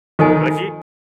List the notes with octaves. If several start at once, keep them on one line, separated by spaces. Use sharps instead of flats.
D#3 F4 A4 C5 D#5 G#5